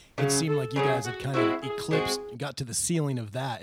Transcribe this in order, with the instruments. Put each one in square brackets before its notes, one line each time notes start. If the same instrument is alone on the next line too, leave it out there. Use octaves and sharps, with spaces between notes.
[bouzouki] C#3 F#3 C#4
[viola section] A4
[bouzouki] C#3 F#3 C#4 [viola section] G#4
[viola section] F#4
[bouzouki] G#3 C4 F#4 [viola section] E4
[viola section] G#4
[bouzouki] G#3 C4 F#4 [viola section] G#4